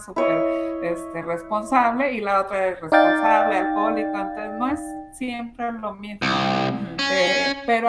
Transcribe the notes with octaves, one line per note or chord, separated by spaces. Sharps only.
E4 C#5 D#5
D#4 D5 F5 G5 A6
C2
C#4